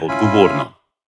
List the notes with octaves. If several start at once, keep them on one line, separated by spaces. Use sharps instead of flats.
C#4 E4 F4 G#5 B5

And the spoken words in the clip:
odgovorno.